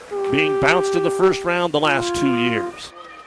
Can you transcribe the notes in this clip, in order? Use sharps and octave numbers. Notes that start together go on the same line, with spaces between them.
G4
F4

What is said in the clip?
being bounced in the first round the last two years.